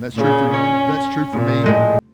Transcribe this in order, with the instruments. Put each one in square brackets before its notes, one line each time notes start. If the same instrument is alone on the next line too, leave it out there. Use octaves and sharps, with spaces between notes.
[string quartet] A#2 C#3
[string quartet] C#4 [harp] C#5
[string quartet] A#2
[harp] A2 G#3 A3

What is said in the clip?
That's true for you, that's true for me.